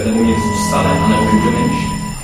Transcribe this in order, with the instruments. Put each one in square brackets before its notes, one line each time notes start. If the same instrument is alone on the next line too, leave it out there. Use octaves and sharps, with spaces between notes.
[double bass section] E2 G#3 [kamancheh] B5